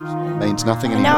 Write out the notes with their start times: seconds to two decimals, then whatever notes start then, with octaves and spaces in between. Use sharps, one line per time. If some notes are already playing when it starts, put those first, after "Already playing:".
Already playing: D#3 D#4 F4
0.15 D#4
0.37 A#2
0.59 A#2
0.82 C4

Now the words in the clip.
Yeah. means nothing And anymore.